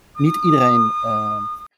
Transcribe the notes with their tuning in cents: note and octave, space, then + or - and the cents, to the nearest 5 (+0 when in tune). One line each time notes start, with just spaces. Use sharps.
D#6 -30